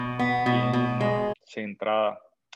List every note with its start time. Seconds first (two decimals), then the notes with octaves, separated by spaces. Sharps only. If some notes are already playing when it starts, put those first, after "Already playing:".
Already playing: B2
0.19 B3
0.46 B2
0.73 B2
1.01 G#3